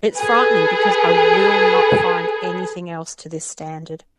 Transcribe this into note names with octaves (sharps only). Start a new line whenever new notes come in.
G#4 A4 B4